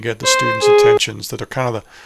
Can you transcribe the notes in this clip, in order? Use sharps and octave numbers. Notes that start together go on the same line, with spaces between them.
C5
G#4